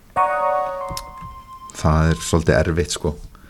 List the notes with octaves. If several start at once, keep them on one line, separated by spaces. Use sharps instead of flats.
C#5 D5 F#5 A#5 C#6 D#6
C6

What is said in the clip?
það er svolítið erfitt sko.